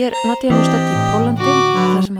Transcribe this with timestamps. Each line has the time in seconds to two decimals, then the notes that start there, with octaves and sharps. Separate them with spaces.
0.12 C5 A#5
0.50 E3 C4 D4 G4 D#5
0.93 A2 G5
1.37 D3 F#4 D6
1.73 D3 F#3 B4